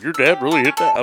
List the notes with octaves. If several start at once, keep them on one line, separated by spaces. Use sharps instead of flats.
E6
G4
A4
C#4
A4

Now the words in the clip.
your dad really hit that? I